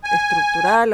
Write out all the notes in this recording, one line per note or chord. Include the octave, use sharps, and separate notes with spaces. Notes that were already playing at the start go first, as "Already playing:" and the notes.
G#5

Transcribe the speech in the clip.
estructural